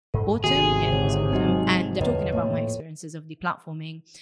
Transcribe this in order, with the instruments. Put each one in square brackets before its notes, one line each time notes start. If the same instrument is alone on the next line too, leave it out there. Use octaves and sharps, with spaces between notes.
[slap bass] G#2 [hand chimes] A4
[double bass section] G#1 C3 [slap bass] D#3 B3 [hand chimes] F#4 [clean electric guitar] G#4
[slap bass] D3 [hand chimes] C#5
[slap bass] F#3 G#3 [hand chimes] D#4 F#4 D#5
[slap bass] E2 D3 F3 [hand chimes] B4 C#5 D#5
[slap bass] A2 F3 [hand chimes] A#3 C#5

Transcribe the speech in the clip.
autumn. Yeah, it was autumn. And uh, talking about my experiences of deplatforming.